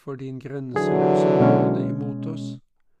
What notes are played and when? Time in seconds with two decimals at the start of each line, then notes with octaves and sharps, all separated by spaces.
0.76 D3 E3 F#3 G#4
1.40 B2 G#3 C#4